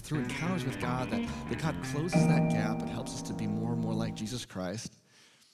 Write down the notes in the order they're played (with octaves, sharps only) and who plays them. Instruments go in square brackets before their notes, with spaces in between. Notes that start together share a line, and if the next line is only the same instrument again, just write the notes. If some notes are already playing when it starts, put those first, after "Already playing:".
[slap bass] B2
C#3
B2
G2
E1
G2
A#3
C#2
D2
F2
C3
[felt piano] A1 E2 A#3 D#5 G5 D7